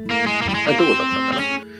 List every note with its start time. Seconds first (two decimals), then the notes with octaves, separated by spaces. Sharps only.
0.11 A#3
0.27 G#3
0.42 A#3
0.48 G3
0.54 G#3
0.67 A#3
0.78 C4
1.33 C4
1.40 C#4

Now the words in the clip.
あれどこだったかな？